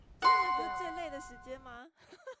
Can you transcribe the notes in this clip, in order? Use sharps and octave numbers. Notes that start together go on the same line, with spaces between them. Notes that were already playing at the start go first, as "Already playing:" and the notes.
F#5 C6